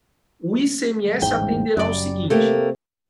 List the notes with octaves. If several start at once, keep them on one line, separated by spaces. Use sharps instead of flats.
A1 E2 G#2 G5
F#1 F#2 G3 D5
C3 A3 A#3 G4